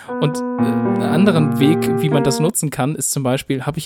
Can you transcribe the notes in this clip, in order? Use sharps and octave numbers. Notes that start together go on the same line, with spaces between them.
B3
B3
A#2
G3
A#2
A#2
G4
G4
A#3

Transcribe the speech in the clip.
Und äh, einen anderen Weg, wie man das nutzen kann, ist zum Beispiel, habe ich